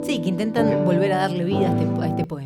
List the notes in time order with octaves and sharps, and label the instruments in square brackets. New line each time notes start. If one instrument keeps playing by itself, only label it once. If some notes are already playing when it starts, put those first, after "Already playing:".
Already playing: [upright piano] E3 B3 D4
D3 G3 D4
A2 E3 G3 B3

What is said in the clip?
Sí, que intentan Bien. volver a darle vida a este, a este poema.